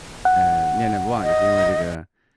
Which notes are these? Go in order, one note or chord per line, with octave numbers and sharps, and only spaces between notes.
F#5
D#5